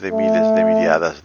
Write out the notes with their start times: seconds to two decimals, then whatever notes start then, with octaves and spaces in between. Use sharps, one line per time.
0.11 A3